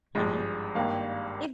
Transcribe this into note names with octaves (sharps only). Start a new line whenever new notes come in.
G#1 G2 F3 G#3
G#1 G2 D#3 G3 A#3 F5